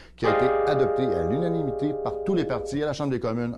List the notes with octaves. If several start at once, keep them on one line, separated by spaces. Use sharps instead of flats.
G4 G#4 C5 D5 D#5 F5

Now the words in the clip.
qui a été adoptée à l'unanimité par tous les partis à la Chambre des communes